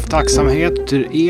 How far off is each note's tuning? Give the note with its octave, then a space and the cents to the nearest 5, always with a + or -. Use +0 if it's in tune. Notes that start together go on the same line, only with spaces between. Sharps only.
G4 +25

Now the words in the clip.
tacksamhet till